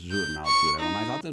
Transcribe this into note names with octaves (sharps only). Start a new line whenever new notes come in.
G6
C#6 C#7
D#4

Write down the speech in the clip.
de juros na altura eram mais altas,